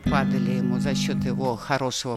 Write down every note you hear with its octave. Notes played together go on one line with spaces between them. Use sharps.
D3 G3 B3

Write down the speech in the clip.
падали ему за счет его хорошего